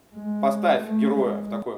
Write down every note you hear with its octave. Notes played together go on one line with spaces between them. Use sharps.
G#3
A3
G#3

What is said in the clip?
Поставь героя в такое